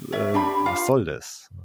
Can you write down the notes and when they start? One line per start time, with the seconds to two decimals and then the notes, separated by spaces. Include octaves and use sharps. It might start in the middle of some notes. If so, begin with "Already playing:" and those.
0.12 C#5 E5
0.34 D4 G4 B5
0.66 F4 F5